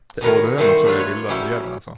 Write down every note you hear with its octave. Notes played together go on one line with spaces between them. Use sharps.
B2 D#3 G3 A#4 B4 C#5
D#3 E3 G3 A3 C5 F#5
F#3 A3 D4 F4
B4 C#5
F#3 G3 C#4 E4 G4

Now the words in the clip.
Det- Såg du den också i vilda? Järven alltså?